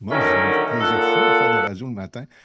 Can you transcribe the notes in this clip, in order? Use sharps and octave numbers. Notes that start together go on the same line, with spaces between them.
D3 D#3 F#3 A3 C#4 A#4
A#2 A4 F#5